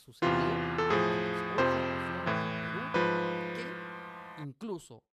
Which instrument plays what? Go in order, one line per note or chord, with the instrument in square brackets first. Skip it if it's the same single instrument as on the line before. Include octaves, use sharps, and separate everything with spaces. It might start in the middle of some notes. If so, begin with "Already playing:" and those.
[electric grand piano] E2 C3 E3 F4
A4
A2 F3 G#4
F2 C3 F3 C5
A2 E3
G#2 F3 B4